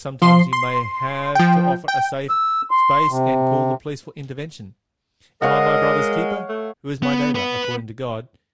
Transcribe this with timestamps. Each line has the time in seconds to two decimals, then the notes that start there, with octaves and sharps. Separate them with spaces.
0.22 F3 C6
0.53 C6
1.35 F3 G5
1.88 G5
2.30 E6
2.71 C6
3.09 C3
5.42 G#3 A#4 C#5 D#5 F5 F#5
6.49 A3
7.03 B3
7.35 B3 B4